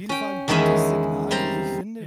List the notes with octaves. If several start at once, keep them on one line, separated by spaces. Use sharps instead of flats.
C#4 G5
E2 D#3 G#3 C#4 E4 E5
G3 C4 C5 A#5